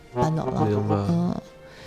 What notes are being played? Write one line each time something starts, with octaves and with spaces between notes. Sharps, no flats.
B2
C3
D#3
C3
D#3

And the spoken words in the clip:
搬走了。明白？嗯，